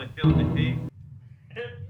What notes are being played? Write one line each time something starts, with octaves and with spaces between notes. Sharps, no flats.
D#3
E2
B2